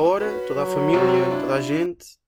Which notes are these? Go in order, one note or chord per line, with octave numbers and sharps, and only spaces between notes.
C#4 F#4 B4
F#3
F#2 C3 G#3
D4 E4 F4